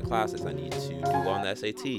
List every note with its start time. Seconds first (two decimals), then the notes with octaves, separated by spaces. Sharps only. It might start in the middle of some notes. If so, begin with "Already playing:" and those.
Already playing: A#2 F3
0.11 F3
0.41 C#3
0.72 C#3
1.03 C#3 F5
1.14 G#5
1.24 G5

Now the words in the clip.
classes. I need to do well in the SAT.